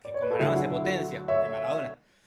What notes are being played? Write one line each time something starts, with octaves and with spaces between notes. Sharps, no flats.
D5
C#5
B4
A4
D2 D3 F#3 E4 G#4
F#4
E4
F#4
C#5 E5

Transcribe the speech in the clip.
Que con Maradona se potencia, porque Maradona.